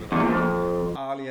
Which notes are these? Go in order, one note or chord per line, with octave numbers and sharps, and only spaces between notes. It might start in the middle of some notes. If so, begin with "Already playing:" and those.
E2
A#2
F2